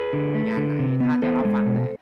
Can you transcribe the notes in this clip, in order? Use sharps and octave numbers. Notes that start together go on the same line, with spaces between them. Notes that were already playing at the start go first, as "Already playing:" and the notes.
Already playing: G#4 B4
D3
A3
D3
C3
B3
B3 A4 C5
G#3
B2